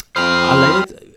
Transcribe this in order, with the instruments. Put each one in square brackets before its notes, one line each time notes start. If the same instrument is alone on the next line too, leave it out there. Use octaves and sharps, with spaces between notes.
[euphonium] F2 [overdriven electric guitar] C5 G5 [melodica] B5 C6 D#6 [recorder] F6